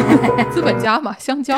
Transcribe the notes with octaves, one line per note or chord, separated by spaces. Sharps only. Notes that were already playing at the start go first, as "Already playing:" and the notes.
Already playing: C#2 B2 G#3 B3
A#4
B4
B2 G3 A#3